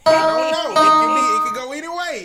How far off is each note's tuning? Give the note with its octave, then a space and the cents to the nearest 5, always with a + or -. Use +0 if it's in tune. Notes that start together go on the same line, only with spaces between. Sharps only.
D#4 +40
D#4 -5